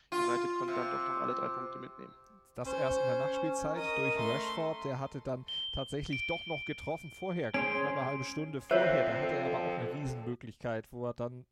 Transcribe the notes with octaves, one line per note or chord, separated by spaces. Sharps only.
F4
C3
C#4 C5
A#4 D#5 D#6
A3 C6
G7
D7
C#4 G#4 C5 D7
D3 F3 C4 A4 C5 C#5 E5